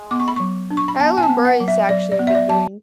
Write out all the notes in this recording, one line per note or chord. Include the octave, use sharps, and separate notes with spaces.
B3 D6
C#6
B5
F#3 C#6
D4
C#6
B5
B3 A5
G#5
A5
B3
F#5
F#3
E5
F#3 D5
D5
B3
E5
D5
F#3 A5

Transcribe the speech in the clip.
all. Kyler Murray's actually been doing